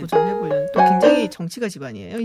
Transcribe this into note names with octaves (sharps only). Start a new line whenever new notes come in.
G#4 A#4
C#5
F#3 F#4 C5 F#5 G#5
D4 D#4 C5 D5